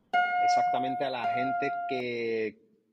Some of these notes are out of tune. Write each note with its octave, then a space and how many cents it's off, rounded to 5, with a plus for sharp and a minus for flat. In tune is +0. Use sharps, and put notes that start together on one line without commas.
F5 +45
F5 +5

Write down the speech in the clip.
exactamente a la gente que,